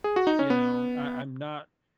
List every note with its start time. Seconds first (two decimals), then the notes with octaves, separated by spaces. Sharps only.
0.04 G#4
0.16 F#4
0.27 D#4
0.39 C#4
0.50 B3